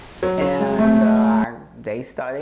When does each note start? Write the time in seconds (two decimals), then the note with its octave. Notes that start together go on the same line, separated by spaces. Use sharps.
0.23 F#3
0.41 F#3
0.60 G#3
0.79 A3